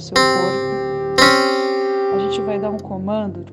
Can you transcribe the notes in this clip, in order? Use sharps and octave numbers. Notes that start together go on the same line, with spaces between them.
C4 G4
C4 C#4